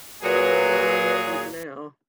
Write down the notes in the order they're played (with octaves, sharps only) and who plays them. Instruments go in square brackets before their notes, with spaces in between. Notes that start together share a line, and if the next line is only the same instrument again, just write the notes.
[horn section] A#2 F#3 G#4 [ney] B4